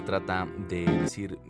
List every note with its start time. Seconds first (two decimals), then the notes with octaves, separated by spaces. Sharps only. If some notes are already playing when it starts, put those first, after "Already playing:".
Already playing: F3 G3 D4 G4
0.86 D3 F3 G#3 C4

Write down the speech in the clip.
trata de decir,